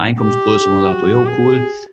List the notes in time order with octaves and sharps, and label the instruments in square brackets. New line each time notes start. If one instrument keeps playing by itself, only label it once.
[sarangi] G4
F#4
G#4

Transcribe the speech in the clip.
Einkommensgröße, wo man sagt, oh jo, cool,